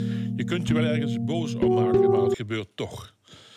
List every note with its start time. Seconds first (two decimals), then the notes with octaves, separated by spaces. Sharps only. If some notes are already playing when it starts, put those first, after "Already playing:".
Already playing: A#2 G3 A#3
0.68 B2 A#3
1.62 A#2 A#3 F#4
1.94 G4